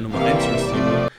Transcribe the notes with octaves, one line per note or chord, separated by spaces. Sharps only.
C3 E3 G3 A#3 F5
E5
C3 F3 A3 C4 D5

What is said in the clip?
Nummer 1 Receiver